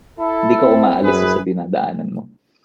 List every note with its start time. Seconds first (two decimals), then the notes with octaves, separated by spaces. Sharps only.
0.18 E4 A4
0.61 C4
1.03 F#2 G#4 B4